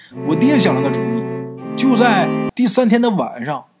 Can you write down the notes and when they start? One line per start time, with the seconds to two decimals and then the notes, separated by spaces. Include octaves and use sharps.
0.15 C3 F#3 A3
1.63 D#3 A3 C4 G4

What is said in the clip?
我爹想了个主意，就在第三天的晚上，